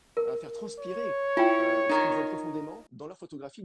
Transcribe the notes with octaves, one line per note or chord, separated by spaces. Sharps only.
A#4
C#5
E4 F4 G5
D#4 A#4